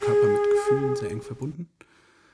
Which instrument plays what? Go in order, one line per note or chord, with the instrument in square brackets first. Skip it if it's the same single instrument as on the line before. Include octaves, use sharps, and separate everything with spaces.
[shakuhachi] G#4